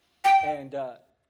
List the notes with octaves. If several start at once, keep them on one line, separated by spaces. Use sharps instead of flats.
G5